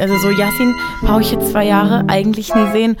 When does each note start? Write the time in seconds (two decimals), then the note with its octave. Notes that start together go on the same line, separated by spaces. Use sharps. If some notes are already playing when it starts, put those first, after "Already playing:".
0.07 E2 B5 F6 C7
1.01 F2 C#3 A3 G4
1.56 D#3 G3
2.48 F4 C5 E5 G#5 C#6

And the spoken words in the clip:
Also so Yassin brauche ich jetzt zwei Jahre eigentlich nie sehen.